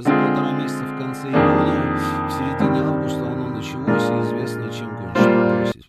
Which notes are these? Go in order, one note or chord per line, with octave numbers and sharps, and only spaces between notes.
D3 G#3 C4 F4 G#4
F2 D#3 A#3 D4 G#4
G2 D#3 G3 C4
A#2 G#3 D4 F4 A#4
A#2 G3 A#3 F4 C5